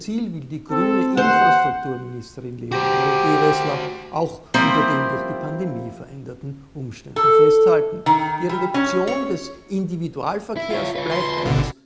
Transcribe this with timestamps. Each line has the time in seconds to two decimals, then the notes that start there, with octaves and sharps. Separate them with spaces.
0.70 C4 A4
1.17 D#2 C5 F#5
2.72 F#4 G4 C5
4.54 F3 G3 A#3 C4 E4 C5
7.16 A4
8.06 D#3
8.49 G3
8.74 C#4
9.07 C#5
10.56 E4
10.71 F4 C#5
10.95 F4 B4
11.12 C6
11.45 G1 B2 D3